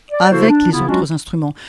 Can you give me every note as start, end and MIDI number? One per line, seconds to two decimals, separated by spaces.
0.11 0.29 74
0.31 0.46 49
0.31 0.46 58
0.31 0.46 64
0.31 0.46 66
0.31 0.46 69
0.31 0.46 72
0.48 0.68 62
0.72 0.86 49
0.72 0.86 59
0.72 0.86 64
0.72 0.86 65
0.88 1.00 54
0.88 1.00 56
0.88 1.00 61
0.88 1.00 62
0.88 1.00 65
0.88 1.00 66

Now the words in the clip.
avec les autres instruments.